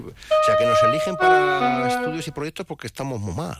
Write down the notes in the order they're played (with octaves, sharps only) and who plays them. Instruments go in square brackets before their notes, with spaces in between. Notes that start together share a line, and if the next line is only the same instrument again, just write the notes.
[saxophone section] D#5
F#4
B3